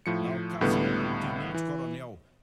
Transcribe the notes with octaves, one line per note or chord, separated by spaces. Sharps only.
A2 F3 C#7
C#2 A2 D3 G3 B3
E3